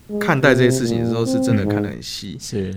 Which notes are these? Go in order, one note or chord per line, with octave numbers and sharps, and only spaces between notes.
G#3
C3
A#2
C4
G#2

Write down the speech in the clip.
看待这些事情的时候是真的嗯。看得很细，是。